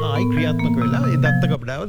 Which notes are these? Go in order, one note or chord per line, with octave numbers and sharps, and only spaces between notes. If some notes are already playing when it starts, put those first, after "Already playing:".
Already playing: A2 A#4
B3
E3
A#3
C3
C3
F3